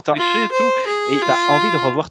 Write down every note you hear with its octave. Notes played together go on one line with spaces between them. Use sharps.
F4
C5
G#4
F4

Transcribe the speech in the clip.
pas de et tout. Et T'as envie de revoir